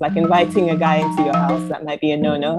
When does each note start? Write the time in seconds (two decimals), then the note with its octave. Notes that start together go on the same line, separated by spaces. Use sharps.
0.08 G3
0.24 F3
0.39 D#4
0.55 D#4
0.71 F3
0.86 F3 A#5
1.02 D#4 A#5
1.17 D#4 G5
1.33 F3 F5
1.49 D#4 C5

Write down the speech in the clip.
Like inviting a guy into your house, that might be a no no.